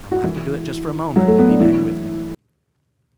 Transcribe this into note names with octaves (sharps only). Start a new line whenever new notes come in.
F#4
E3 E4
F#3
A3
B3
D4
E3 E4